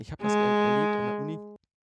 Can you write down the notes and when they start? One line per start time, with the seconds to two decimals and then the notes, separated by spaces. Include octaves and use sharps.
0.22 G#3